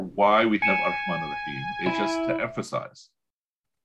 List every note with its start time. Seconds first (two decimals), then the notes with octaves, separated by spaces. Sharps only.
0.62 G#5 C#7 D#7 E7
1.86 E4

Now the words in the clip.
why we have Ar-Rahman Ar-Rahim is just to emphasize.